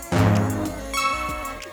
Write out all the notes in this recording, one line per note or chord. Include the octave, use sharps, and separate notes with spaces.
F2 G#2
C#6 E6